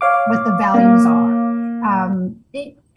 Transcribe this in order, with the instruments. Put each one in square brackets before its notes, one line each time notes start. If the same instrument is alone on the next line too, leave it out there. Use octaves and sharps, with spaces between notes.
[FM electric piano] C#5 F5 D6
[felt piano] A#3